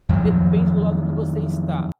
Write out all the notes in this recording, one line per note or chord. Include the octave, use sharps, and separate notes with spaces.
F2 D#3 F3 F#3